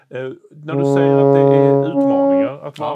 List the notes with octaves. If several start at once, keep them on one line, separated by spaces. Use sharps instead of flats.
C#3
C#4